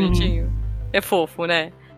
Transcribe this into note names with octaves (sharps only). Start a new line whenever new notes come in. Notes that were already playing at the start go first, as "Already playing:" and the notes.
G#1 G2